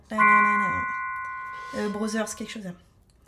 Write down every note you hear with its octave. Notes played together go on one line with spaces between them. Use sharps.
C6 C#6 F#6 B6 C7 D7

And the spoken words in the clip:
Euh, Brothers, quelque chose.